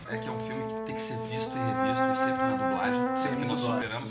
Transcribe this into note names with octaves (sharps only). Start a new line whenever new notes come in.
A3
C4
B3
C4
B3